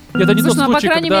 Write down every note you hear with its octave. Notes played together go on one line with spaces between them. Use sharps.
E3 B3 F6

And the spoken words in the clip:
это не Слушай, тот ну, случай, по крайней когда...